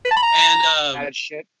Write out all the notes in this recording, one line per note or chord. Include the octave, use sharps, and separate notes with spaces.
B4
A5
B5
A#5